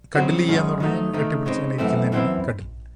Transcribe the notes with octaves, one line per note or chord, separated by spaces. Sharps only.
C#3 F#3 C4 F#4
F#2 C#3 G#3 C#4
D#3 F#3 A3 D#4
D#3 A3 D#4
C#3 G#3 C4 D#4
F#2 E3 A3 C4
F#2 E3 C4 E4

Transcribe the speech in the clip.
ചെയ്യുക എന്ന് പറഞ്ഞാൽ ഞങ്ങൾ കെട്ടിപ്പിടിച്ച് ഇങ്ങനെ ഇരിക്കുന്നതിനാണ്